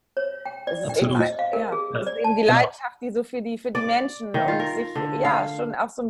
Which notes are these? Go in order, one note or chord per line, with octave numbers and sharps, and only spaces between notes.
C#5
G5
D5
G5
D#5
F5
A#4
G#4
D5
A5
D5
D#3
F4
A#4
D3
F5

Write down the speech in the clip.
es ist, eben, ja, ja. ist eben die genau. Leidenschaft, die so für die, für die Menschen und sich ja schon auch so ein